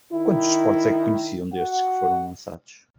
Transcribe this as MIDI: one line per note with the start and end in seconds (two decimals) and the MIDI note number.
0.12 1.45 51
0.12 1.45 64
1.53 2.27 66
1.53 2.27 78